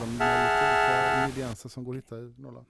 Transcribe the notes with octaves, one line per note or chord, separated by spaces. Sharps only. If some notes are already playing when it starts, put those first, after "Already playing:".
G#4 E5 F#5 A5 F6